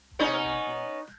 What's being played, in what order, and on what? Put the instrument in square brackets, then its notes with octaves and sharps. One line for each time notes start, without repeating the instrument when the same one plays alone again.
[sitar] B3 C#4 D#4